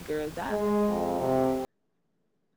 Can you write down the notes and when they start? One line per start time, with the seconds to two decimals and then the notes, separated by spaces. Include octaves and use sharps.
0.50 G#3
0.89 F2
1.19 C3